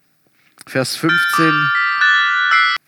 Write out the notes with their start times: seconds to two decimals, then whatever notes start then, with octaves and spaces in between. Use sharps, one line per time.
1.09 F6 G6 A6 D7
1.33 D6 D#6
1.75 B6
2.01 F#6 A6 E7
2.51 E6 F#6 A6 B6 C7 D7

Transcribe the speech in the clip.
Vers 15.